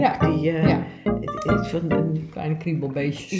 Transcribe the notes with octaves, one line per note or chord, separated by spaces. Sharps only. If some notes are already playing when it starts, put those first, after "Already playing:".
F2 C3 D#3 G#3 D5
F2 C3 D#3 G#3
A#1 A#2 G#3
D5
D#5
A#1 A#2 G#3 D5 F5
G2 D3 G3 A#3